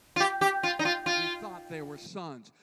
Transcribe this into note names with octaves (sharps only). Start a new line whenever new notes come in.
F4
G4
G4
F4
D#4
F4
F4